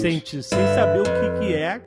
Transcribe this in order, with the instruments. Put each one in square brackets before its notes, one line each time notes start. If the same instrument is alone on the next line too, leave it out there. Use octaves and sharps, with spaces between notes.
[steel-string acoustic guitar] G2 D3 E5 [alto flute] B4
[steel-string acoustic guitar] F2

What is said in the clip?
sente sem saber o que que é.